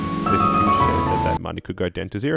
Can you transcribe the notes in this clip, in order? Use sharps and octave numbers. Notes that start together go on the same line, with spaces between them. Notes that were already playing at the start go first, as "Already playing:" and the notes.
Already playing: F#2 E3 G#3 C#4 C#6
E6
D#6
D#6
C#6
E2 C#3 E3 A3 B5
A5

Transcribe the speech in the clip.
there's a huge chance that that money could go down to zero.